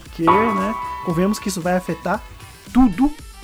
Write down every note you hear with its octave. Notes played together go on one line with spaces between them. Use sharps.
B5 C#6